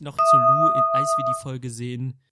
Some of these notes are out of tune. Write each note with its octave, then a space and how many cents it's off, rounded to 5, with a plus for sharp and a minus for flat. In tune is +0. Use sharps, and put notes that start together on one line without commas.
E5 +0 D#6 -10